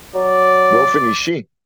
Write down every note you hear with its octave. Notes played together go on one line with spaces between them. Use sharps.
F#3 D5